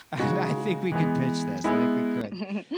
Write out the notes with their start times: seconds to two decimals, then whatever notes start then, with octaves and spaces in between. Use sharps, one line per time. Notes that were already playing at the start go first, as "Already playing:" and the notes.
0.19 C#3 G#3 D#4 F#4
0.92 E3 G#3 B3
1.64 G#3 B3 E4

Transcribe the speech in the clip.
I think we could pitch this. I think we could.